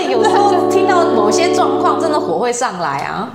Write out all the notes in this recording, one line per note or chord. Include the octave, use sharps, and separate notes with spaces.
A2 D4 F4 F#4 A4